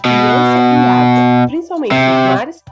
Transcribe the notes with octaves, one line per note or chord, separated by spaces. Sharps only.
B2
C3